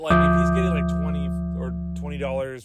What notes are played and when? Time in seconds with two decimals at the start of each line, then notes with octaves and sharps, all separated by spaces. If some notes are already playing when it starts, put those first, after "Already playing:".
0.10 D2 F3 E5 D6 D#6 G6